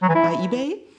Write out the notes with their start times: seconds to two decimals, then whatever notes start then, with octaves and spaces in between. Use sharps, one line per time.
0.03 F#3
0.09 E3
0.15 E4